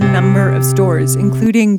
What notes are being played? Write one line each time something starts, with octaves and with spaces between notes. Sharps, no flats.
C3